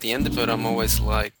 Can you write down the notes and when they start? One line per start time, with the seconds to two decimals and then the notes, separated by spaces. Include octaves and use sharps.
0.20 B2 G#3 B3 D4 D#4
0.69 G3
0.83 A#1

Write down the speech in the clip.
the end of it, I'm always like,